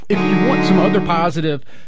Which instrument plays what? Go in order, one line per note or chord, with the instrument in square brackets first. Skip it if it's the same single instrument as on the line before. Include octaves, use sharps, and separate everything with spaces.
[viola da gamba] D3 G#3 D#4 [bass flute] F#3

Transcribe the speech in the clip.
If you want some other positive